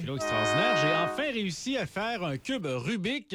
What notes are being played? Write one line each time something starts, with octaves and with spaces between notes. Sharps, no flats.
G#3 D#4 F#4 D#5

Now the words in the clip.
Philo extraordinaire. J'ai enfin réussi à faire un cube Rubik.